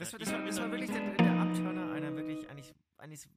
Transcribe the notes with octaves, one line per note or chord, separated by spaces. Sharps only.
G3 C4 D#4
G#3 B3 D4
F3 A#3 D#4 B4